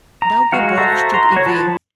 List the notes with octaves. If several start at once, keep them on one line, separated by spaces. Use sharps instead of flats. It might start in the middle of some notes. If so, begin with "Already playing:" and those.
A#5
G#3 F#4 F5 F#5
F#4 A4 C5 E5 A#5
A#5 C6
F#4 C#5
F3 A5 B5